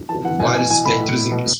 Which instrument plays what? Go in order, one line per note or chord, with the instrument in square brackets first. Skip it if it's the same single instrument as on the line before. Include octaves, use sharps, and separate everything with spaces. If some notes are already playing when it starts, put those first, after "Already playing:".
[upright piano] E3 A5
E3 F#5
B2 G#5
B2 G#5
E3 G#5
A2 B5
A2
A2
B2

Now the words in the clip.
vários espectros em-